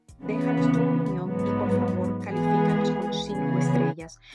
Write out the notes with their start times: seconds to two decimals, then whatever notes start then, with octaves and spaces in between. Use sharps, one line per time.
0.21 C#3 E3 B3
1.24 G#2 F#3 B3
2.26 E3 G#3 B3 G#4
3.29 C#3 E3 B3 G#4